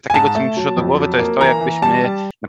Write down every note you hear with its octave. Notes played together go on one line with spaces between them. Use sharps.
G#5
G#2 A5
A3
F#3
F2
F#3
A#3
E3 A#5
E3
G3 A5
G3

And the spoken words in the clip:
takiego, co mi przyszło do głowy, to jest to, jakbyśmy na